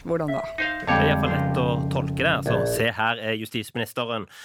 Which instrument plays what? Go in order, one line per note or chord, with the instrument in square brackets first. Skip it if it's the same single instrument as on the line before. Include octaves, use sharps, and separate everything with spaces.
[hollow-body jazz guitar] E5
[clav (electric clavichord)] D#4 C5 F5
[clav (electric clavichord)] F2 G3 C#5 [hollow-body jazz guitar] D3 G#3 C4
[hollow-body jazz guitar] C#3 F3 C5
[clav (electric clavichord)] A#1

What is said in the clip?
Hvordan da? Er iallfall lett å tolke det. Altså, se her er justisministeren,